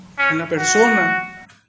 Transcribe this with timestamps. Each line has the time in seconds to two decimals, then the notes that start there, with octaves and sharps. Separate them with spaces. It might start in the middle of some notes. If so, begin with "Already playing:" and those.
0.19 C#4
0.58 F#4